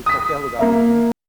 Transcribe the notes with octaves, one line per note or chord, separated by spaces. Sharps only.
D#6 B6
A#3 A#4 E5